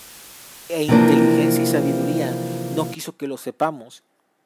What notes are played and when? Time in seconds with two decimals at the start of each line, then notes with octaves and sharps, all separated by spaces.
0.88 C3 E3 F3 A#3 C4 D4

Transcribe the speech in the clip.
e inteligencia y sabiduría no quiso que lo sepamos